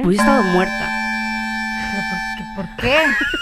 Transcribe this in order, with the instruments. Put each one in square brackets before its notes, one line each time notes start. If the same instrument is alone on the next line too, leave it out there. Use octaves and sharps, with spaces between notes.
[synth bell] A3 G#6 [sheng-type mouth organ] G5 A5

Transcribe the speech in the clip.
Hubiese estado muerta. ¿Pero por, qué, ¿Por qué?